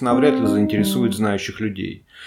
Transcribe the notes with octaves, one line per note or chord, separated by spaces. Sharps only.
C4
D#4
G3